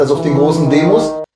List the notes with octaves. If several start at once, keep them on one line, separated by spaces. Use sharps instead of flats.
E3
D#3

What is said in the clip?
Also auf den großen Demos,